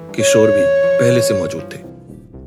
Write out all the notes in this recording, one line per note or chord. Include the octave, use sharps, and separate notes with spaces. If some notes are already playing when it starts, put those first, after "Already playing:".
C#5